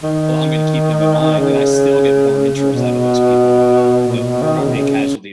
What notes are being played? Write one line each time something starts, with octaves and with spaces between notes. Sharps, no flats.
D#3
C#3
B2
A#2
B2
D#3
C#3
B2
C#3